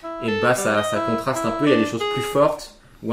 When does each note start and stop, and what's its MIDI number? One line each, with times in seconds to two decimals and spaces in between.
0.03 0.23 64
0.28 0.47 69
0.57 0.72 55
0.77 0.91 75
0.95 1.21 64
1.35 1.63 64
1.66 1.89 62
2.00 2.33 68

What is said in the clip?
et bah ça, ça contraste un peu, il y a des choses plus fortes ou